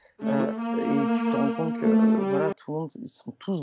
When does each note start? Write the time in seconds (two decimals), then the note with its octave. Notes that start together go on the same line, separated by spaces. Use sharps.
0.22 A3
0.61 A#3
1.81 A3
2.21 G3